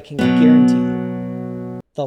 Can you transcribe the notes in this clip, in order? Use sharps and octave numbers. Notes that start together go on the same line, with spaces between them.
B2 F#3 B3